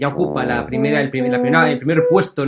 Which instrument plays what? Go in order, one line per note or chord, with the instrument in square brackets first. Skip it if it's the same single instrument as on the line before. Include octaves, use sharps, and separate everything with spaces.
[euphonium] D2
A3
B3
B4